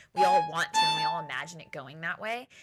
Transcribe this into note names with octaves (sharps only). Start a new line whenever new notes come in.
G#5
A5